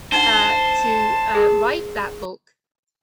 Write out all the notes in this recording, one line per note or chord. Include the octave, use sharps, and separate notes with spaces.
D4 D#4 C5 F#5 A5
G#4 A#4